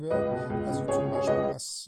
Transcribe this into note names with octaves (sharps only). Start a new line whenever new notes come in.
C#2 B4 D#5
B2
C#2
C#3
C#2 G#4 C#5
C#3
G#4 C#5
C#2 B4 D#5